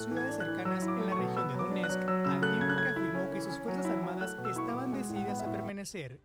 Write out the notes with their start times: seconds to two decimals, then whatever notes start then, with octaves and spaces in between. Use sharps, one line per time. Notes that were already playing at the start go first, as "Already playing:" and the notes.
Already playing: A2 A3 F#6
0.11 E3
0.17 G#6
0.29 D4
0.40 F#6
0.47 E3
0.65 F#3 E6
0.82 E4
0.88 D6
1.00 A3
1.12 C#6
1.19 B2
1.37 B3 E6
1.54 F#3 D6
1.71 D4
1.83 F#6
1.89 F#3
2.08 F#3 E6
2.25 C#3 E6
2.42 A3 F#6
2.60 C#3 G#6
2.69 F#6
2.78 A3 G#6
2.96 E4
3.15 C#4
3.31 E3
3.49 C#4
3.68 F#3
3.85 E4
4.03 F#3
4.21 A3 F#6
4.38 B2
4.45 E6
4.56 E4 C#6
4.69 D6
4.74 B2
4.92 G#3 F#5
5.09 A2
5.16 F#5
5.28 B3
5.39 E5
5.46 A2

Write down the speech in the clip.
ciudades cercanas en la región de Donetsk, al tiempo que afirmó que sus Fuerzas Armadas estaban decididas a permanecer